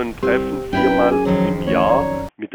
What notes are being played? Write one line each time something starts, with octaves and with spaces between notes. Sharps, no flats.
C2 C4 G4
F#2 D4 E4 B4 G5
G#4 G#5
F2 D#3 F#3 C5
A1 C#5
F#2 D5 A#5